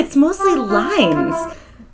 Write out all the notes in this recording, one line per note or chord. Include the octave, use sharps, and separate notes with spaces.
G4
F4
E4
F4
E4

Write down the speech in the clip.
It's mostly lines.